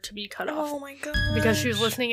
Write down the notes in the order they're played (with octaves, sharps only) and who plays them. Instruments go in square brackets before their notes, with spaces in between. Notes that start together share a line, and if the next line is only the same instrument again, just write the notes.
[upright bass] G2 C3 [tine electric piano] G#6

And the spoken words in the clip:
to be cut off Oh my god. because she was listening